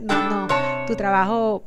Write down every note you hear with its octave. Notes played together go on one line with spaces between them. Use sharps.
G3 G#3 D4 A4 G5
C3 C#5 A5